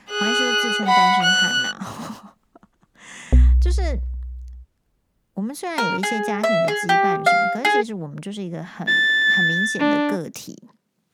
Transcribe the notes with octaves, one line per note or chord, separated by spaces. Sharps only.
G#4 F#6
F#5 B5
F#6
B1
A#4
G#4
E5
G#4
G4
F5
G#4
A6
D4